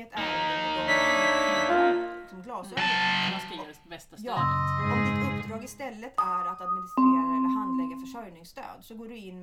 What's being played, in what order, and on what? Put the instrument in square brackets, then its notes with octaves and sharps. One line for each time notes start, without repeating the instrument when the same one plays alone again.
[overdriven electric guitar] A#3 D#4
[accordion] D4 C#5 E5 [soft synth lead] B6
[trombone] F4
[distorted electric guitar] F#3 A5
[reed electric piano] F#2 A#2 C#3 [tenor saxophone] D#5 [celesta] C6 E6
[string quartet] G#2 G#4
[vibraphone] D#6
C4